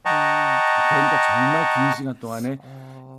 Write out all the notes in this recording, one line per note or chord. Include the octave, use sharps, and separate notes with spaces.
D#5 F#5 G5 A5 A#5 C#6